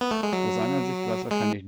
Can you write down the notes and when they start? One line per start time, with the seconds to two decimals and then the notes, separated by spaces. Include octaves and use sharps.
0.01 B3
0.11 A3
0.23 G#3
0.33 F#3
1.31 G#3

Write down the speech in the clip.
Aus seiner Sicht war es wahrscheinlich